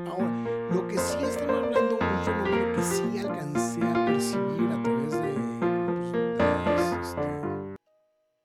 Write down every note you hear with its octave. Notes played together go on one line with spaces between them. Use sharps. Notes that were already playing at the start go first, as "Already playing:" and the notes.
Already playing: F3
A#2
A#3
F3
F2 C5
D5
A#3 C5
D5
A#3 C5
D5
A#3 C5
F2
F2
G4
A#3 A#4
F3
G4
A#2
D4
F3 F4
A#2 F4
A#2 F4
F4
A#2 G4
G3
A#2
A#3 A#4
A#2 F4
G4
A#2
F3 F4
F3
A#3
F2 D4
F3 D4
F4
F2
D3 D4
G2 F4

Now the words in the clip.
Ahora, lo que sí estamos hablando, un fenómeno que sí alcancé a percibir a través de, pues, de las, este,